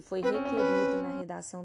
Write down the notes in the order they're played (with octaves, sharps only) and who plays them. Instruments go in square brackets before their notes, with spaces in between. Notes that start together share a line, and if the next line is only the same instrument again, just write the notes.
[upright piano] C4 [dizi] B4
[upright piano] C#4
C#4
[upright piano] C#4 [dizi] B4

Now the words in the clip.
foi requerido na redação